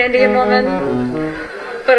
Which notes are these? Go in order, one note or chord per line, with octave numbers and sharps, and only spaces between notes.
G#3
G#3
F#3
C#3
B2
D#3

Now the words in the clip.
Indian woman, but